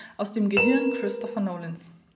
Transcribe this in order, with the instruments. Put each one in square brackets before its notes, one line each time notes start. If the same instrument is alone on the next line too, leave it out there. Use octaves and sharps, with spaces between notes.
[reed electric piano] A#4 B4 [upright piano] E7